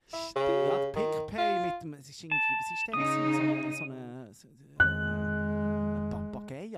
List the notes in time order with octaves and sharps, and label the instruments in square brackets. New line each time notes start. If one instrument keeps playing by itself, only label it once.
[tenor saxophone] E4
C#3
D#3
F4
[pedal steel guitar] A5
[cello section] C#3 D#4 [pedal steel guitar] D#6
[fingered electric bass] F2 D#3 [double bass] G#3 [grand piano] F#6